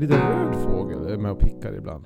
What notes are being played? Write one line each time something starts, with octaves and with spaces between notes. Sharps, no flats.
B2 F#3 G#3 D#4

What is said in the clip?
liten röd fågel är med och pickar ibland.